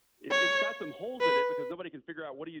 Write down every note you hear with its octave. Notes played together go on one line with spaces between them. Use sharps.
C#5
B4